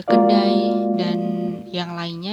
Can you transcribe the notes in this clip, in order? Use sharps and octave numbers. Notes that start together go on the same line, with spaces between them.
G#3 A#3 F4 F#4 D5 F5